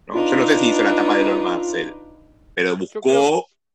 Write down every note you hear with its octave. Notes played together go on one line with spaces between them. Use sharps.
D4 D#4 F4 B4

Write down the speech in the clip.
¿no? Yo no sé si hizo la tapa de Elon Marcel, pero buscó creo-